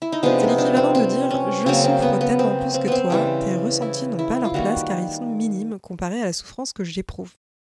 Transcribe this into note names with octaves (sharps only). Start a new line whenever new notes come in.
E4
D#4
C3 F3 G#3 B3 D4
D#4
D4
C4
C4
C#4
C#3 F#3 A#3 C4
C4
B3
B3
C4
C4
B3 C4
C#3 E3 G3
E4
E4
F4
D#3 G3 A#3 F#4